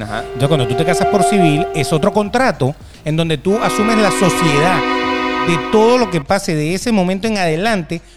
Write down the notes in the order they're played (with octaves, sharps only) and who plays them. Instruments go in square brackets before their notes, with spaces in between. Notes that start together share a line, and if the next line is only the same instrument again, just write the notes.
[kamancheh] G4 F5
[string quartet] C4 D#4 F#4 B4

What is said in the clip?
ajá. Entonces, cuando tú te casas por civil, es otro contrato en donde tú asumes la sociedad de todo lo que pase de ese momento en adelante,